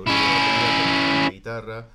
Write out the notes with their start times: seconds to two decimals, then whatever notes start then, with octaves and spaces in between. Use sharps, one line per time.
0.07 C#4 E4